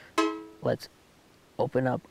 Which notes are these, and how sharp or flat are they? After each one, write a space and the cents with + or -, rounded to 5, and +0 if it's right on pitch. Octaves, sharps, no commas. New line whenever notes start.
E4 -30 G#4 +45 C6 +0